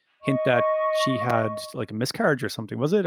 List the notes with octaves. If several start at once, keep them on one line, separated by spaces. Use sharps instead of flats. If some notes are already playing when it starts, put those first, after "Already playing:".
D#5 C#6